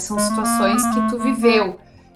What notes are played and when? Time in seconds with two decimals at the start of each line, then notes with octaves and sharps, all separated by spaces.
0.17 G#3
0.30 A3
0.42 A#3
0.74 B3
0.83 A#3
0.92 A3
1.17 A3
1.42 A#3